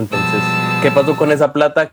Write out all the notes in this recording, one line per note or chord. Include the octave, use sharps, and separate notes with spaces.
B2 F3 G3 G#3 A5 E6